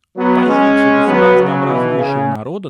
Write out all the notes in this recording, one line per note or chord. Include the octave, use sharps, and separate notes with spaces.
F#3 B3
G#3 C#4
F#3 B3
C#3 F#3
B2 E3
C#3